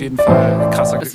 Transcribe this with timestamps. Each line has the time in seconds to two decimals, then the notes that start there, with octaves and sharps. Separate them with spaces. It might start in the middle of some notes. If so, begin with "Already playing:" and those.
0.19 D5
0.28 A1 A2 E3 C5
0.60 D5
0.78 D5